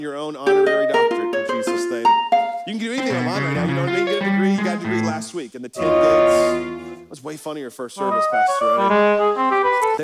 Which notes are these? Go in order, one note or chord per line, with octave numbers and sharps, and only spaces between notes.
G4
D#5
A#4
F4
C#5
C5
F4
A#5
F5
C4
B2
C#3
F2
C#3
F4
C#5
G3
G#3
A2
E2 F4 F#4 C#5 D#5
G3
D#5
F#5
C#5
D5
G3
G#3
G#4
C4
G4
B4
A4